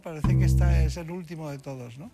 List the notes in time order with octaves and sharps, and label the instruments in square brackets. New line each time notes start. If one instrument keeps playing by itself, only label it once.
[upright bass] C2